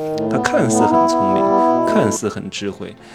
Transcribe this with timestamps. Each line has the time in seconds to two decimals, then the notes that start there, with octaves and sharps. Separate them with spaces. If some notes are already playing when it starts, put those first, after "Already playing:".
Already playing: D#3
0.11 A2
0.31 B3
0.50 A2
0.70 B3
0.78 D#4
0.89 B3 E4
1.09 B3
1.28 G3
1.48 B3
1.68 B2
1.88 A3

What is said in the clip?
他看似很聪明，看似很智慧，